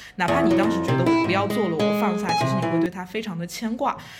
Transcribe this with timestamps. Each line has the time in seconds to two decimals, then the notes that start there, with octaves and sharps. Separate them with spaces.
0.28 E2
0.51 F#3
0.63 F2
0.88 C3
1.06 E4
1.24 G#2
1.50 G#3
1.79 G#3
2.29 G#5
2.41 C3
2.62 E3